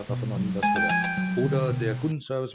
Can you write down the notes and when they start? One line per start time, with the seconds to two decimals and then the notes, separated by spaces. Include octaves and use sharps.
0.09 B2
0.37 F#3
0.63 G#3 G#5
0.76 G5
0.89 F3 G#5
1.04 G5
1.17 F#3
1.43 D3
1.70 B2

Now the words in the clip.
hat davon noch nie was gehört. Oder der Kundenservice,